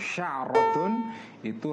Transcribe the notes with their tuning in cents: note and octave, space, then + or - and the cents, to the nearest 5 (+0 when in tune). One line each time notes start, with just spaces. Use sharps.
A4 +40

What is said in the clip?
sya'rotun itu